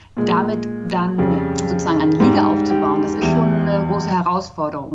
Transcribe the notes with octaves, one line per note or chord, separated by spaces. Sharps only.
A#2 G#3
F2 C#3 G3
G#2 G3
G4
E2 E3 G3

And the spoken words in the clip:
damit dann sozusagen eine Liga aufzubauen, das ist schon eine große Herausforderung.